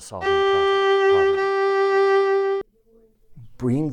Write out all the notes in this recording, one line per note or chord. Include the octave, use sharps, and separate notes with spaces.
G4
G4